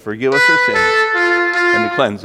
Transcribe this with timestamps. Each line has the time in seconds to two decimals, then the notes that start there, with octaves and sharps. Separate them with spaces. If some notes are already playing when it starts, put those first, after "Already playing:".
0.33 B4
0.74 A4
1.15 F4
1.55 F4